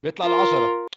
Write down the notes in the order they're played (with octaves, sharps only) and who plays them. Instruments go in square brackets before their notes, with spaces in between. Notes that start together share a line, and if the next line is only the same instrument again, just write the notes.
[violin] F4 A#4